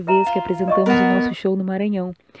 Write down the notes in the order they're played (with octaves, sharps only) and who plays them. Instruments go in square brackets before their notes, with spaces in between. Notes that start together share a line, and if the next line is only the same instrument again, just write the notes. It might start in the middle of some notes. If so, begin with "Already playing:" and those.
[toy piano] B4 E5 A#5
[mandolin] F4
[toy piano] D5 D#5 C#6
[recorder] B3 [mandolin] F#4 A#4